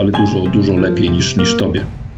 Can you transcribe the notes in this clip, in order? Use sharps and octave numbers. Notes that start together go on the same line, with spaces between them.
C3 G#5
C3
F3
C3
A#3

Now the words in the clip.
ale dużo, dużo lepiej niż, niż tobie.